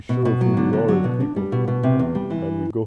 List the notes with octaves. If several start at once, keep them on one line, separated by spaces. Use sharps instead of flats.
B2
B2
F#3
D3
D3
F#3
B2
D4
G3
B2
B2
C3
E2
G3
E3